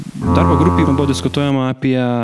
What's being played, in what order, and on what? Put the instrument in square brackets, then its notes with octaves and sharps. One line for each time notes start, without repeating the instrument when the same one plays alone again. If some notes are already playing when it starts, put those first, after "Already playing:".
[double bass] F2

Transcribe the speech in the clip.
darbo grupiai buvo diskutuojama apie